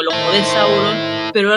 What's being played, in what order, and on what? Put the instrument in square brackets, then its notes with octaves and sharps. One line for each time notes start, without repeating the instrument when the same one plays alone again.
[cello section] D#3 C5 [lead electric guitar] E4 A4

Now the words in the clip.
el ojo de Sauron, pero